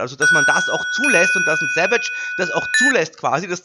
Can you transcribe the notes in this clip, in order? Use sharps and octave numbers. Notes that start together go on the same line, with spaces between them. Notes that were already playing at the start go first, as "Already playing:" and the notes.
F#6
D#7
A6